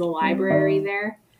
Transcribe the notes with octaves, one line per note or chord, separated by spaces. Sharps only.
G3 C4
D#3 D5 E5